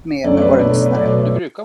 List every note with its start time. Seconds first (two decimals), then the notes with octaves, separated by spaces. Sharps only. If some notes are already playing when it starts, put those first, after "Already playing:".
0.24 F#2 D3 F#3 A3 D5
0.37 D5
0.42 B4
0.59 B2 F#3 A3 D5
0.76 D5
0.86 B4
0.94 B2 F#3 A3 D5
1.06 D5
1.18 E5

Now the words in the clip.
med, med våra lyssnare. Du brukar